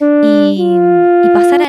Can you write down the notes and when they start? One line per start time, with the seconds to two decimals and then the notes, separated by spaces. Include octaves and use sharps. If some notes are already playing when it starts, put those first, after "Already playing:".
Already playing: D4
0.59 F4